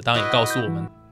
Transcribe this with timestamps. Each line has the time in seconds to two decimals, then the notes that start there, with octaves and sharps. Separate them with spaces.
0.15 E4 F#4 B4 D#5
0.30 F#5
0.50 G6
0.68 E3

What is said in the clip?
当然也告诉我们，